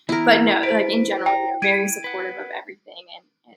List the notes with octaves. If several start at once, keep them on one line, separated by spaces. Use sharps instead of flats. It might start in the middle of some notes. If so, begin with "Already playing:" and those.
E3 B3 E4 A#4
B4 C5 D7
G5 A#5
G3 G#6 D7 D#7
B4 F#5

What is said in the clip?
but no, like in general, you know, very supportive of everything and